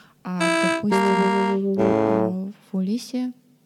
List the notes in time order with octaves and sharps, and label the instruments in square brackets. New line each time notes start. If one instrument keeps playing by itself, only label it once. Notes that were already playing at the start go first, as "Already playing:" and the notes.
[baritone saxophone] E4
[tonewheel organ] G3 [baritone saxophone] A#3
[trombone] A2 [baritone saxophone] C#3